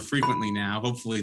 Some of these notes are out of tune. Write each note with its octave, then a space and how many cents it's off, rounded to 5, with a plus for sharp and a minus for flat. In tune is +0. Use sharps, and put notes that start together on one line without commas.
B5 +0